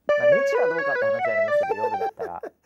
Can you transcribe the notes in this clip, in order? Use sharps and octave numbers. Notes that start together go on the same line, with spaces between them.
D5
C#5
B4
C#5
B4
C#5
F#5
E5
D5
G5
A5
G5